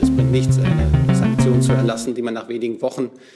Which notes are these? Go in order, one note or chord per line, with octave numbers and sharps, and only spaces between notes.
D2 C4
C3
C3
C3
D2 F#3
D#3
D2
C3 D#3
C3 F#3
C3 A3
C3 A#3
C3
C3